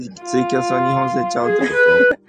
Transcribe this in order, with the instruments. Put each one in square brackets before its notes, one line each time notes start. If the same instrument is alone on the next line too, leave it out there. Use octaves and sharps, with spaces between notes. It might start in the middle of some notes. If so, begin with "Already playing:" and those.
[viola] F4
G#4
B4